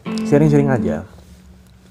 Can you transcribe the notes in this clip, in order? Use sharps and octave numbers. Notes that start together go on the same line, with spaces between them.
F3 A3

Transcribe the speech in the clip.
Sharing-sharing aja.